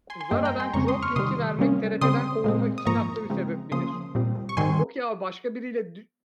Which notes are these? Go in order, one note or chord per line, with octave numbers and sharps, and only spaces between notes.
G#5 C6
G#5 C6
G2 G3 A#3 D#5 G5
G5 A#5
G#5 C6
F2 C#3 G#3 C4 A#5 C#6
C6 D#6
C#6 F6
C3 D#3 G3 C6 D#6
C3 G3 A#3 C#4
C#3 G3 C4 C6 D#6
A#2 G#3 C4
D#6
G#2 F3 A#3 A#5 C#6
C#3 F3 G#3 C4
C#3 F3 A#3 C#4 C6 D#6
A#2 G3 C4
C#6
G#2 D#3 G3 C4 G#5 C6